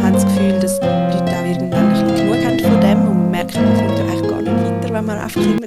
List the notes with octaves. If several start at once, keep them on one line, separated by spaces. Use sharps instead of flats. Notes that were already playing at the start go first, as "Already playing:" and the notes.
Already playing: G2 G3 A#3
C5
C#5
C3 F3 C4
E5
C3 E3 G#3 C4
F5
E5
E5
E5
G#2 F3 G#3 C4 F5
G#2 E3 A#3 E5
E5
E5
C#5
C5
G#4
G#2 F3 A#3 F4
E3 G#3 F4